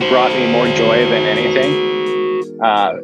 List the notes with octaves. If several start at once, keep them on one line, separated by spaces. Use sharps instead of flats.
F#4 C5